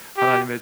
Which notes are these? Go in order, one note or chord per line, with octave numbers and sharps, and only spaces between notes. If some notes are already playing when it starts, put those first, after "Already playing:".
G4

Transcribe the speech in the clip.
하나님의